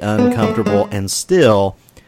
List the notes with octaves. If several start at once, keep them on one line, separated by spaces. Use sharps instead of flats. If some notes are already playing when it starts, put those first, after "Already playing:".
B3
A3
G#3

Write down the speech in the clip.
uncomfortable and still